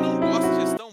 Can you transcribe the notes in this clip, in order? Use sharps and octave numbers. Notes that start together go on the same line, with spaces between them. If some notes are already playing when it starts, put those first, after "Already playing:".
Already playing: C3 F#3 C4 C#4 D#4
E4
F#4